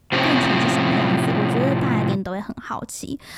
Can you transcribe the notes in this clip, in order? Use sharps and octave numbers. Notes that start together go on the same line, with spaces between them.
A2 C3 F3 C4 C#4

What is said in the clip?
变成是什么样子？我觉得大家一定都会很好奇，